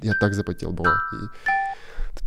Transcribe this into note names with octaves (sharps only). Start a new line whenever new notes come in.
G6
B5 D6 E6 F6 G6
G5 A6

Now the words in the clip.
я так запотел, бро. И ты